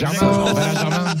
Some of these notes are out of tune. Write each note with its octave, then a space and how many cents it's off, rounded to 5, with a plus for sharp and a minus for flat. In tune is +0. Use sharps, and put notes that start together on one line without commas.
G3 +25 E4 +0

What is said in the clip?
Germain. Valin Germain.